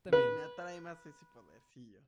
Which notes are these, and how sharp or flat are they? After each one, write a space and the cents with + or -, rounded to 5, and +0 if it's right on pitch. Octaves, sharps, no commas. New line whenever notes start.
B4 -20